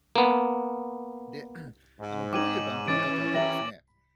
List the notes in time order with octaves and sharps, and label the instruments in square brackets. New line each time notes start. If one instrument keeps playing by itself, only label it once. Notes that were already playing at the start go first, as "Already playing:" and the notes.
[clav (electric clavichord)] A#3 B3
[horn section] G#2
[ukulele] D#4 C#5 G5 [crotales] D6 D#7 F#7
[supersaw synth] E3 C#4 [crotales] D6 A6 D7
[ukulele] G4 E5 A#5 [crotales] A6 A#6 F#7